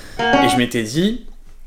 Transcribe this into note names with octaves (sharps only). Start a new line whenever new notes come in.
A#3 F#5
C#4